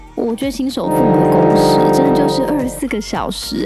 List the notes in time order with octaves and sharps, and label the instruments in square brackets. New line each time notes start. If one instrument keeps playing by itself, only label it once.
[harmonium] D3 F3 G3 D#4